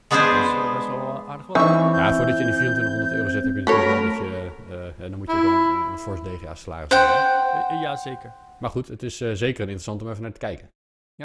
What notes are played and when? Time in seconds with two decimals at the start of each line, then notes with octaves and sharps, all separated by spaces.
0.11 G#3 B3 D4 G#4 B4 C5
1.55 E3 C4 D#4 E5 C#6
1.93 G6
3.67 A3 F#4 A4 A#4 C#5 B5
5.29 E4
6.91 C5 F#5 G5